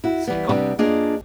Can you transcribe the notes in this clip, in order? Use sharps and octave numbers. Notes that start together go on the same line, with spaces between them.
E4 F#4
E3 G3 B3
C3 G3 B3 D4
A#3 D4 F4 G#4 D#5